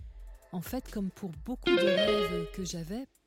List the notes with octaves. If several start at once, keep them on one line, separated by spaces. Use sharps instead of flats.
F4
C5
C#5
D#5
G#4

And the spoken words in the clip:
En fait, comme pour beaucoup de rêves que j'avais,